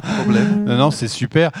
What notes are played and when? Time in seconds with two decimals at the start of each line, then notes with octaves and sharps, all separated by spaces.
0.20 G#3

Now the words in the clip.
Pas de problème. Non, non, c'est super.